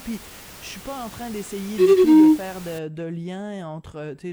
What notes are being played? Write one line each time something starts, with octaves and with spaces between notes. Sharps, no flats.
F#4
G4
F#4
D#4